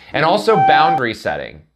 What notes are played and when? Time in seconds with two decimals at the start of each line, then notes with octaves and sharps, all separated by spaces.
0.13 D#4
0.49 G5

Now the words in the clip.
And also boundary setting.